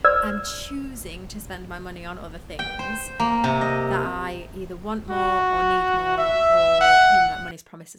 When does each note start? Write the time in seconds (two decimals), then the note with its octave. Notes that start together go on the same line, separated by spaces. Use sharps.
0.04 C5 D5 E6 F6 G#6
2.59 G5
2.79 C5
3.20 A#3
3.44 C3
3.61 D#5
5.10 F#4
6.18 E5
6.81 F#5